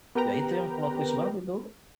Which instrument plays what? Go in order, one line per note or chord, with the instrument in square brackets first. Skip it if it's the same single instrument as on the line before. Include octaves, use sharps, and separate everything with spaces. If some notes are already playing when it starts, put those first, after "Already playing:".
[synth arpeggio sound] B3 G4 A#4 B4 G5 A#5